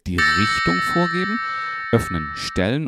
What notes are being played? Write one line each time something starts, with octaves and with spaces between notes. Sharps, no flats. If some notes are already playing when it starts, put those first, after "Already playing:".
D6 E6 G6 A6 A#6 C#7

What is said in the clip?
die Richtung vorgeben, öffnen Stellen